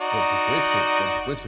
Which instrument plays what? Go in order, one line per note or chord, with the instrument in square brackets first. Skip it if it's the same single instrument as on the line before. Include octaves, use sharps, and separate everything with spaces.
[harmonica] D#4 F#4 D5